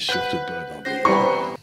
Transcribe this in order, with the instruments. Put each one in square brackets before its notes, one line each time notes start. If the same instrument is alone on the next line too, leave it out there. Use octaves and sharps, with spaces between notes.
[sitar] B4 [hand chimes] F#5 [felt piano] F#6 G6
[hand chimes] C#4 A#6 [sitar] C5
[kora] E3 G3 B3 [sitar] C4 [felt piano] B4 C#6 [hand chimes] A#5